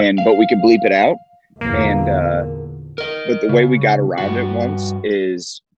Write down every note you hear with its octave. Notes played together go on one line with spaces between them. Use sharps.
F5
E2 A#2 D3 A#3
A#4 D#5
C#3
G2 B2 F#4